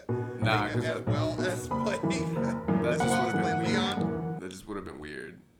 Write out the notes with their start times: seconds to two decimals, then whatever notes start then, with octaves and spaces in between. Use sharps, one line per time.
0.09 B2
0.42 B1
0.74 B2
1.07 B1
1.38 B2
1.71 F#1 B5
2.03 F#2 E3
2.36 F#1
2.68 F#2 E3
3.00 F#1 F#5
3.33 F#2 E3
3.66 F#1
3.97 F#2 E3